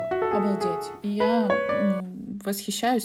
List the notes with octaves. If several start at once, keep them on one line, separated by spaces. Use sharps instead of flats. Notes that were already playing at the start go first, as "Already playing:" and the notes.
Already playing: E5
F#4
A4
G#4
G#4
B4
C#5
D5